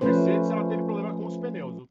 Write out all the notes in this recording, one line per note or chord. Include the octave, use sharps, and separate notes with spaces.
F3 A3 C#4 B4 C5